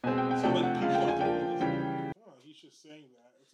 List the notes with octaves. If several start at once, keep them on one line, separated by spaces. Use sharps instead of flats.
B2 G#3 C4 G#5
G5
G5
C3 F3 A3 D4 G5
F#5
C#3 F3 G#3 F5
G5
G#5
F3 A#3 D4 G5
C#3 E3 G3 G5